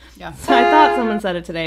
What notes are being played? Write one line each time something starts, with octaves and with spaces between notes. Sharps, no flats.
F4 G#4